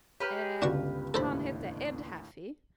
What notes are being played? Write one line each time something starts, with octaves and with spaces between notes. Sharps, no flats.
G4 B4 C#5 A#5 F6
G1 C#2 D4 F#4 F5 C#6
D#2 A2 D4 A4 C5 B5